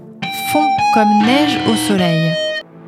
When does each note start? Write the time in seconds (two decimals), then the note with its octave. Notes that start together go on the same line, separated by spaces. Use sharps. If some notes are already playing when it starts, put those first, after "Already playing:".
0.24 G5
0.79 G#5
1.20 D#4 F#5
1.99 D#5